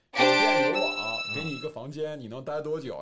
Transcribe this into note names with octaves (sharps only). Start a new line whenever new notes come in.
D4 G4 C5 A5 D6 D7
E6